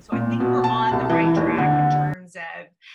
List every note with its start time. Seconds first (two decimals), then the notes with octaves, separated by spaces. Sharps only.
0.12 A#2
0.40 B2
0.64 A5
0.91 C2
1.10 E3
1.37 D#2
1.58 D3